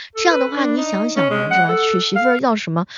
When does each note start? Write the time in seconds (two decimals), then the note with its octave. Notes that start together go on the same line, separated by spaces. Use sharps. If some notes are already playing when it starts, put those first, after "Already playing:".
0.16 A4
0.30 B4
0.56 D4
0.77 D#4
1.16 C#4
1.31 G#3
1.51 F#5
1.69 A4
2.16 F5